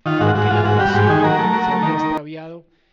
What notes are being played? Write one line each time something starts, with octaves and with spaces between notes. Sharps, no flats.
D#3 F4
G#2 F#4
G#2 F#4
G#2 F4
G#2 F#4
G3 G4
F#4
G#2 G4
D#3 G#4
F#3 A#4
A3
F#3
A3
D#3
D#3